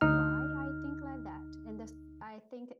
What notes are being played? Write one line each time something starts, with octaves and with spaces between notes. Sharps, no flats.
D2 D#4 F6